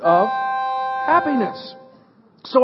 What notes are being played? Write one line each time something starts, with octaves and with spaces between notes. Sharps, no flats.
C5 G5